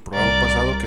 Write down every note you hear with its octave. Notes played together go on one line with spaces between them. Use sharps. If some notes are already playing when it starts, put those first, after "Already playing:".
C2 A#4 D5